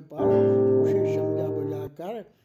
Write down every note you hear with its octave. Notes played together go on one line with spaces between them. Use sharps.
A2 C3 G3 D4 G4
D#3